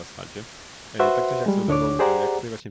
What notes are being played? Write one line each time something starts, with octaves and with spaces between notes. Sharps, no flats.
F#4 B4 C5 E5 F#5 C6
G3 G#3
D2 D4 C#5 D6
G4 G#4 C5 D5 F#5 A#5